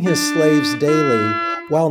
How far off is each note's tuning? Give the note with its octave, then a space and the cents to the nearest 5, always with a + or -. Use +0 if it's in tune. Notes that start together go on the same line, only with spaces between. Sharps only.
D4 +10
E4 +45